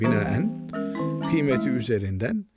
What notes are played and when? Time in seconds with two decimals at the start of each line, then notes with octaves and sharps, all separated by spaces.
0.04 E3 G3 D4 G4 C5 A#5
0.27 B3
0.73 G#3 C#4 A#4
0.95 D#3 C4 E4
1.21 G3 C#4 A#5 D6
1.51 G#3 A3 E4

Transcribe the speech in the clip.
binaen kıymeti üzerinden